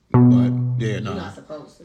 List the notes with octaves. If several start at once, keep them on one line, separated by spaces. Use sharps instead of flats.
B2